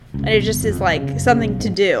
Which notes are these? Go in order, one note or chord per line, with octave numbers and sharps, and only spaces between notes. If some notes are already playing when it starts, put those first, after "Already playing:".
C#2
B1
G1
F2
C2
C#3
F#1
C#3
B1
G#2